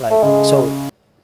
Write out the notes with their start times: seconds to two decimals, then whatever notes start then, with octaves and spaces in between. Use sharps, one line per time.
0.11 A3
0.22 C#3 G#3